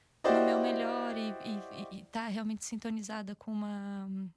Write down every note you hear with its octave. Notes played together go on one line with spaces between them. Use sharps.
E4 F#4 G4 C5 D5 D#5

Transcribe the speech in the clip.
no meu melhor e estar realmente sintonizada com uma